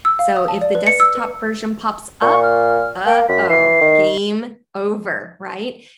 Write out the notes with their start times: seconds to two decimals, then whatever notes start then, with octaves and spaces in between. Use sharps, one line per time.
0.05 E6
0.19 F5
0.36 D#6
0.48 A5
0.61 D5
0.75 B4
0.87 C#7
1.00 E6
1.15 B4
2.22 A#2 C#6
2.43 F6
3.06 A#3 G5
3.28 F#2 B6
3.49 E3 C7
3.81 D#3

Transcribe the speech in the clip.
So if the desktop version pops up, uh oh, game over, right?